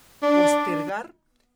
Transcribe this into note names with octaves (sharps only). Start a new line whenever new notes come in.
D4